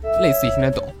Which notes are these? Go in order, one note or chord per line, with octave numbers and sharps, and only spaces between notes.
A4 E5
C#5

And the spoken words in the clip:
类似于听得懂，